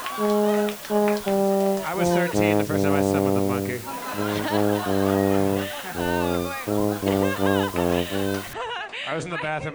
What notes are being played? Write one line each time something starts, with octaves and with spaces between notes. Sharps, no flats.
G#3
G#3
G3
F3
G#2
G2
G#2
G#2
G2
F2
G#2
G2
G2
F2
G2